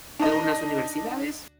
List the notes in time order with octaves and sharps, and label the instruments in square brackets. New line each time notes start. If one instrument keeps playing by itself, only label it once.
[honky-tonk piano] D4 D#4 D#5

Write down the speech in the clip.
algunas universidades.